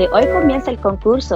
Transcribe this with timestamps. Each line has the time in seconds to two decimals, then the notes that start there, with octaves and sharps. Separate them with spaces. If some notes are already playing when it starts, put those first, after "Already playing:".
Already playing: B4
0.16 C#5 E5
0.24 F#4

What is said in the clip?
Hoy comienza el concurso.